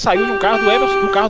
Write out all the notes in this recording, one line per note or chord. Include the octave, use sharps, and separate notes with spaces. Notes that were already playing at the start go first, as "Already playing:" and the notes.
G4
G4